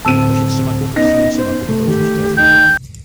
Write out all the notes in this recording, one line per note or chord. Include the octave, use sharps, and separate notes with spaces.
D1 C4 A5 E6 D#7
B3 C#4 D#4 D#5 A#6
C5
C3 A3
D#3 G4
D#4 G5